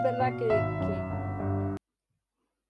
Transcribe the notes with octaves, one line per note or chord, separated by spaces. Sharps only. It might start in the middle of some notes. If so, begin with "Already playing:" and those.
Already playing: A#2 F5
B2
G#1 E5
F#2
G1
G2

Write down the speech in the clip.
verdad que, que